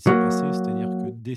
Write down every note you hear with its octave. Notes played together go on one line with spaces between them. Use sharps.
F#3 A#3